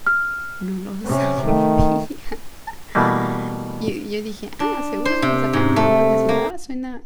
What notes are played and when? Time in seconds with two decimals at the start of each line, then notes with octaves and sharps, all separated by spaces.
0.07 F6
1.04 C3 C#4
1.45 D#3 A3
2.95 B2 E3 G3 A3 A#3
4.60 D4
5.05 C5
5.22 C3
5.53 G#2
5.76 A3
6.29 A#3